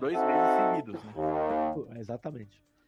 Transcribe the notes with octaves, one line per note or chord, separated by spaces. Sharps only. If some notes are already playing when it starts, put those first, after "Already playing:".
C4 D#4 F#4 A4 E5 F#5
D#2